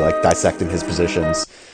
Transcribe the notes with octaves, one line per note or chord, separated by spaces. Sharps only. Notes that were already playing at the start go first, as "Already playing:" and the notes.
Already playing: A3 C4 D#4 G4 D#5
E3 G3 D#4
D#5